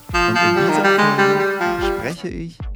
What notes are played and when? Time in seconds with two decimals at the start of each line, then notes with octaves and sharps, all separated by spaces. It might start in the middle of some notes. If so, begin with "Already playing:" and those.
0.14 F3
0.35 F3
0.56 G3
0.69 D#3
0.84 G3
0.98 G#3
1.18 G3
1.39 G3
1.60 F3
1.82 G3